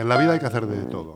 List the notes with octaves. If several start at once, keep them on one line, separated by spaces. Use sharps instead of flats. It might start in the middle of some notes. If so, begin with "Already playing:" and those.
A2 F5
B1